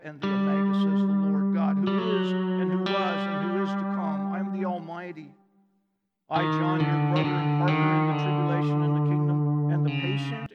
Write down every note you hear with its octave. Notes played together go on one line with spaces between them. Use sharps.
G3
G3
F#3
G3
D#3
D3
D#3
D3
D#3
D3
C#3